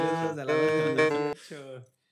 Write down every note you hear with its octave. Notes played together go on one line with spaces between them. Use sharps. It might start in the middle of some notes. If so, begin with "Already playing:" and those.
Already playing: E3
D#3
D#3
D3